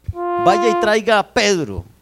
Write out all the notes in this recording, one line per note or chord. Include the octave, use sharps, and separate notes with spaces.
F4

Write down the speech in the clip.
vaya y traiga a Pedro.